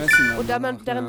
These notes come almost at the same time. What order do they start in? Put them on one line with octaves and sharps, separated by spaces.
A6 D7 F#6